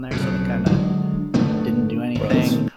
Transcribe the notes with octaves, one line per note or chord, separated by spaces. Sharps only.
B1 F2 C#3
D3 F#3 G#3
G1 D3 A3 B3
G1
A#2 D#3 A3 C4